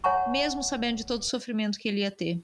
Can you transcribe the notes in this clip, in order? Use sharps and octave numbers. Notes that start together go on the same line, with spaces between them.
C#5 F#5 G#5 A#5 C#6